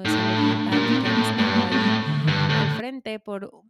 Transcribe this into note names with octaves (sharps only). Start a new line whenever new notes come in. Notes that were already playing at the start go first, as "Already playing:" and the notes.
A2 D#4
D4
A#2 D4
A#3
C4
A2
A#3
G2 A3
A#3
A2 C4
G3
A3
D3
D#3
G2
D3
A2
D3